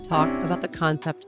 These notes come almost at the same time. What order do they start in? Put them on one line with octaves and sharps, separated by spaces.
E4 C3 D4 C#4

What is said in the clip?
talk about the concept